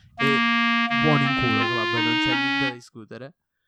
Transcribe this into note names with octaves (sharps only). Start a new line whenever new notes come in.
A#3
A#3
C4
F4
D#4
C#4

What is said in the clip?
e buono in culo il kebab, non c'è niente da discutere.